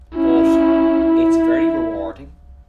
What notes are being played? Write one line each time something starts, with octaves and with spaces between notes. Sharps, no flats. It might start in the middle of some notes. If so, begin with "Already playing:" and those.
C#4 E4
E4